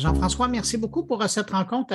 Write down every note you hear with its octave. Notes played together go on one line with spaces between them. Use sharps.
C#2